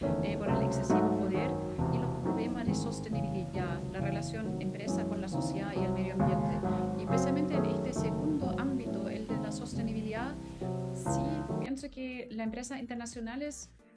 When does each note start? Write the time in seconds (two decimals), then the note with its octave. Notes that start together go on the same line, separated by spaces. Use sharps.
0.01 F#1 E2 D#3 A3 C#4
0.46 C#2 C3 F#3 A3 C#4
0.89 G#2 F#3 A3 D#4 F#4
1.34 G#1 F#2 D#3 F#3
1.78 E1 E2 C3
2.22 F#2 E3 C4 D#4 F#4
2.66 A1 G#2 D#3 G#3 C4
3.10 F#1 E2 C#3
3.54 C#2 C3 D#3 F#3
3.99 F#1 E2 C#3 E3
4.43 C3 D#3 F#3
4.87 F#2 E3 G#3 C#4
5.31 D#2 C#3 E3 C4 D#4
5.75 C2 C3 F#3
6.19 E1 D#2 C#3 G#3
6.63 G#1 G#2 F#3
7.07 F#2 C#3 F#3 C4
7.51 F#2 D#3 A3 C#4 G#4
7.96 F#1 F#2 D#3 A3
8.40 G#1 G#2 F#3
8.84 A2 F#3 A3 C#4
9.29 D#2 C#3 G#3 C4 D#4
9.72 F#1 F#2 C#3 G#3
10.16 C2 C3 E3
10.61 C3 F#3 C4
11.05 C#2 C#3 E3
11.49 D#3 F#3 A3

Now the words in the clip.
eh, por el excesivo poder y los problemas de sostenibilidad, la relación empresa con la sociedad y el medio ambiente. Y especialmente en este segundo ámbito, el de la sostenibilidad, sí pienso que las empresas internacionales